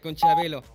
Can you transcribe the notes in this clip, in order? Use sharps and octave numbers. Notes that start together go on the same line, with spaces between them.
G#5